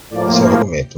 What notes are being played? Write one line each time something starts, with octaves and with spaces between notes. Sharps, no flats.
A2 F3 A#3 D5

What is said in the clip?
o seu argumento.